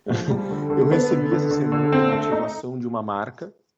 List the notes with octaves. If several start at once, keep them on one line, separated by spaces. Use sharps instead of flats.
F3
G3
D3
D3
B3
D3
D3
D3
D3
C4
A3
D#4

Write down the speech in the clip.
eu recebi essa semana uma ativação de uma marca